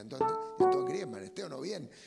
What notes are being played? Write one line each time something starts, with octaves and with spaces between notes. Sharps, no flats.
A4
F#4